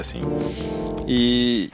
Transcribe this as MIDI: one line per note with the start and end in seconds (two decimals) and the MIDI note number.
0.19 0.48 42
0.19 0.48 46
0.19 0.48 50
0.56 1.08 43
0.56 1.08 51
0.56 1.08 53
0.56 1.08 57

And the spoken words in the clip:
assim. E,